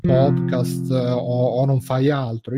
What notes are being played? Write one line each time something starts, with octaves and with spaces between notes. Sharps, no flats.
C3 F3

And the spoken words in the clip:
podcast uh, o, o, non fai altro.